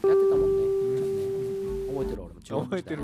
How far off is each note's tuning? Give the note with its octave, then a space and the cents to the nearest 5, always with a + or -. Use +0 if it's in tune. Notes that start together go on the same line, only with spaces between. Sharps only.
G4 -10